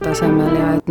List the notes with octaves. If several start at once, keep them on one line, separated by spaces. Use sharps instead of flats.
B1 G4
A4
B2 G3 B3 G4
B1 E4
D4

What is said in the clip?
tasemel ja et